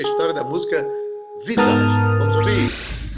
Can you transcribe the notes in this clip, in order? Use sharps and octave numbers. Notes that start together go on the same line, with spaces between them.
G#4
G#2 B3 A#4 A5 D#6 F6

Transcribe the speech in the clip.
a história da música Visagem. Vamos ouvir?